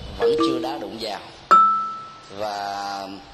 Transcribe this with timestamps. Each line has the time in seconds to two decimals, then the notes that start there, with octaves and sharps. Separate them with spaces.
0.22 A#4
0.39 E4 D6
1.51 E6